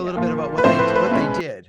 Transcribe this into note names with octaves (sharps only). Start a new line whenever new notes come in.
A#2 F3 A#3
B4
A2 F3 A3 C4 E4 C5
B4
B4
B2 G#3 C#4